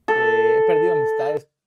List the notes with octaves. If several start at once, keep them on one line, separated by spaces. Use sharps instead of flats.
A4